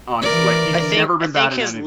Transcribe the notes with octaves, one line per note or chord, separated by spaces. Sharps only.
E3 A#4 D5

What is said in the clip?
On like he's think, never I been bad I think in his anything.